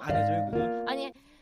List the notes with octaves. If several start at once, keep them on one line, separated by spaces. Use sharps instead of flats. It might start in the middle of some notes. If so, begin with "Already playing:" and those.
G#2 D5 D#5 F5
A#3 F4